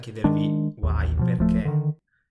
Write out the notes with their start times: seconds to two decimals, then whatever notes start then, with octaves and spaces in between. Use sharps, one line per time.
0.24 D#3 G#3 D4
0.83 A1 D#2
1.19 B2 F3
1.38 D1 F3 A3
1.65 D3 D#3